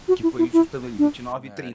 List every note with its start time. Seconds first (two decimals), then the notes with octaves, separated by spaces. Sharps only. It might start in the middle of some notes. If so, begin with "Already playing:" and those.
0.08 F#4
0.23 E4
0.38 E4
0.53 E4
0.99 D4